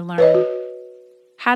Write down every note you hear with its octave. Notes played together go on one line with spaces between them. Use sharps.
B4 C#5 D#5
F#4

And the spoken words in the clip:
learn. How